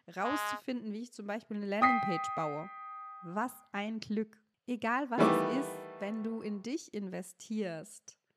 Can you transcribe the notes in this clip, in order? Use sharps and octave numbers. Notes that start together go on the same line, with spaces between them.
G#3
G5 D#6 B6 C7
D#3 E3 G3 A3 B3 D6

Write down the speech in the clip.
rauszufinden, wie ich zum Beispiel eine Landingpage baue. Was ein Glück. Egal was es ist, wenn du in dich investierst,